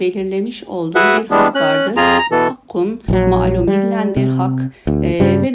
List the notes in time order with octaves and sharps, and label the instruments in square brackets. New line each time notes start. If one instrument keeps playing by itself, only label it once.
[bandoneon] F#4 G#4 B4 E5 F#5
E3 G3 G#3 B3 D4
C#4 F#6
F2 F4 G#4 A#5
A#5
B2 E3 A4
[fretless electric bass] A#1 E3 F#3
G3
C3
D2
G2 C#3 G3